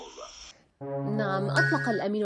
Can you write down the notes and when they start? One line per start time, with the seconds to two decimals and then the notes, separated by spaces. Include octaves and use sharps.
0.81 C#3
1.56 F#6 G#6 A#6